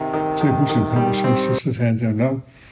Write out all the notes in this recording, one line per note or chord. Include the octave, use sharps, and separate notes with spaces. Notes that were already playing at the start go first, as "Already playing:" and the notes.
Already playing: C3 D#3
D#3
D#3
D#3
G3
C4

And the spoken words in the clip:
Så jeg husker, han kom, og så, så, så sagde han der, Nå,